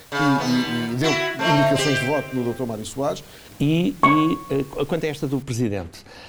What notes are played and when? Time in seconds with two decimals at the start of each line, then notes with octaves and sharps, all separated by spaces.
0.12 C#3
0.38 D#2 B3
1.04 E4 F#4
1.39 A3 C4 D#4
1.75 C4 G4
4.03 C#6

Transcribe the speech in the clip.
e, e, e deu indicações de voto no Dr. Mário Soares. E, eh, quanto a esta do Presidente,